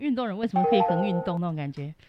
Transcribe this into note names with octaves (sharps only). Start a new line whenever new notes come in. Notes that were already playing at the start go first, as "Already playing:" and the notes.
G5
A#4
F5
A5
C5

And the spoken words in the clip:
运动人为什么可以很运动那种感觉？